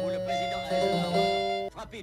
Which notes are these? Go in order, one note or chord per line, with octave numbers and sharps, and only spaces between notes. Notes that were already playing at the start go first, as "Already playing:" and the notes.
Already playing: F#3
F5
F#3 F5
G3
F3
F3
G3 F5